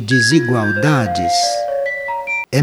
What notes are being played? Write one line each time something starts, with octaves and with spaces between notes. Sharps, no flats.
G#6
F4
G6
C5
F5
F5
D5
C#5
B6
A#5
D7